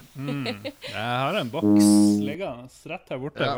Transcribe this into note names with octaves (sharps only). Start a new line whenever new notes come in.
G#2